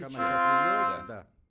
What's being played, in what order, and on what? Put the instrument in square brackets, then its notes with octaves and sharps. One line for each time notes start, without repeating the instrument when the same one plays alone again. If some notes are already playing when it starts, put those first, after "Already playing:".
[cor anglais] C4 [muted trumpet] F4